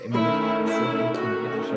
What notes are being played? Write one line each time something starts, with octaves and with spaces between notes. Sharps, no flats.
D#3 A3 C#4 E4
E4
D#3 A3 C#4 F#4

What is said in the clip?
immer noch so viel kinetische